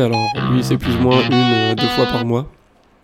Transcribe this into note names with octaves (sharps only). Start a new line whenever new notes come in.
G#5
C2
F2
A#2
F#4
B3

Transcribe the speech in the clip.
Alors oui, c'est plus ou moins une à deux fois par mois.